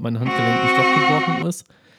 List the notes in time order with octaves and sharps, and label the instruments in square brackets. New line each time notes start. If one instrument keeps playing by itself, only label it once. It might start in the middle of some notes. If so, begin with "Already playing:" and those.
[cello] C4 F#4